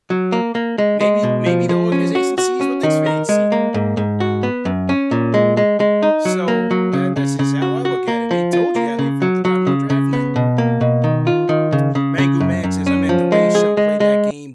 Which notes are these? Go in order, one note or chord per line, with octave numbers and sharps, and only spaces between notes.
F#3
A#3
A#3
G#3
G#3
B2
F3
F3
C#4
F#4
F#4
C#4
D#3
A#4
G#3
A#3
G#2
G#2
F#4
B3
F#2
C#4
A#2
G#3
G#3
G#3
D#4
F#3
A#3
F#3
C#3
C#3
C#3
F#4
F#4
A#3
F3
F4
A#3
C#3
F#3
F#3
C#3
C#3
B3
B2
A#3
B2
D#3
F4
D#3
C#3
C#3
C#3
F#2
F#2
C#4
F3
G#3
G#4
G#3
G#3